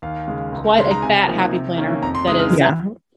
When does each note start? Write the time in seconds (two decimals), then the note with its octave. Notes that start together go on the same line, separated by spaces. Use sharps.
0.02 D#2 F5
0.28 C#3 G#3
0.53 C#2
0.78 C#3 G#3 D#4 C6
0.91 A#5
1.02 C3 G#5
1.27 F3 A#3 D#4
1.52 C3
1.76 D#3 A#3 C#4
2.02 F2 A#5
2.15 C6
2.27 C#3 G#3 D#4 D#6
2.39 F6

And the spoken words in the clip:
quite a fat happy planner that is uh, Yeah.